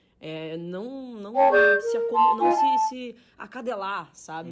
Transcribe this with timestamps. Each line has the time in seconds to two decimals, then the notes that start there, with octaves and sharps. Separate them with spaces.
1.35 C#5 G5 A5
1.51 G#4 D5 C#6 G6
1.83 A#4
2.15 A5 C6
2.39 D#4 F4 G#5
2.57 A5